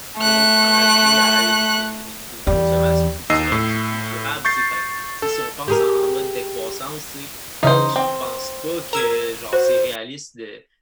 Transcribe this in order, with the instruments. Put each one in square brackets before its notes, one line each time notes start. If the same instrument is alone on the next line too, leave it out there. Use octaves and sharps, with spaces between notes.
[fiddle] A3 F#6
[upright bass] E2 [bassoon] G3
[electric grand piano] D#2 D#4 D#5 E6 C7
A2
C#6 G6 A6 C7
A4
[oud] G4 G#4 A#4
[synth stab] C#3 E3 [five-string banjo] D#4 C5
[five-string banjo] C4
[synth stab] A#4 E6 G#6
[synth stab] F#4 [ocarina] C5